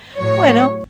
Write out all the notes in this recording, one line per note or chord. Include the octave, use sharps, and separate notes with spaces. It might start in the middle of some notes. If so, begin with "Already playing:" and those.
A2 F#3 C#5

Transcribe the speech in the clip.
Bueno,